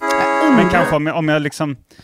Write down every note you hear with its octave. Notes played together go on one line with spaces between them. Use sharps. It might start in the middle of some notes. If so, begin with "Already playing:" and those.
Already playing: C#4 E4 G#4
C#5
G#3 B3 D#4 G#4